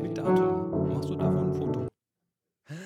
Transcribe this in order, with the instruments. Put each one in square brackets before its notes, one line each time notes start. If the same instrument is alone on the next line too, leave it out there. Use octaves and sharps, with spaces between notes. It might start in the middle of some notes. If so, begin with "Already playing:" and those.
Already playing: [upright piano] A2 E3 D4 A4
[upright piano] A2 E3 D4 A4 [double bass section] F#3
[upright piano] F#1 F#2 D3 F#3 A3
F#1 F#2 D3 F#3 A3
B2 A3 D4